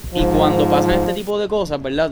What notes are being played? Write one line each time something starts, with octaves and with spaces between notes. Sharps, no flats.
G#2 F3